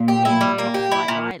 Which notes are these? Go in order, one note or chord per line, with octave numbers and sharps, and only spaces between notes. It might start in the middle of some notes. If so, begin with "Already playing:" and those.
Already playing: A#2
G4
E4
G3
A#3
G4
E4
A#2